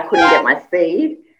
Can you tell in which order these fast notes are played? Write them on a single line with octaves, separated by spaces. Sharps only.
G#5 G5 F5 C6 A#5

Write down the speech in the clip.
couldn't get my speed